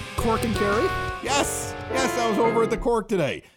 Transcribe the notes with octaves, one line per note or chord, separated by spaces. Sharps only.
B3
F#2 F#4
F#3 A#3 D4 G#4 A4
A2 E4 F4 A4 C5
C#2 F3 G#4 C7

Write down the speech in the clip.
Cork and Kerry? Yes, yes, I was over at the Cork today.